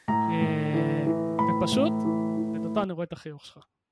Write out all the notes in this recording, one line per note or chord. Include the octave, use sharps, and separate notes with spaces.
A2 A#5
A2
E3
E3
A2 B5
A2
E3
E3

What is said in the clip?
אה, ופשוט, ודותן רואה את החיוך שלך.